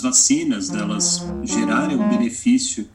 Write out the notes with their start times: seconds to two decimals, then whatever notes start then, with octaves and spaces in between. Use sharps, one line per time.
0.69 F3
1.22 C#2
1.49 F#3 D4
1.98 G#3